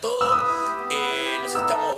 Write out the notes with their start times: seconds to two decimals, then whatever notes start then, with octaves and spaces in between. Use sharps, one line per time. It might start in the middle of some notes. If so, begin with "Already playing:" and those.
0.21 E6
0.32 B4 D#6
0.48 E4
0.63 G4
0.79 B3
0.94 B4
1.09 E4
1.25 G4
1.41 B3
1.55 D#4 E6
1.71 A4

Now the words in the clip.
todo. Eh, nos estamos